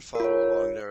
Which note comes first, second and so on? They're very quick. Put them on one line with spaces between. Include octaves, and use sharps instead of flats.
A#4 F4 C#5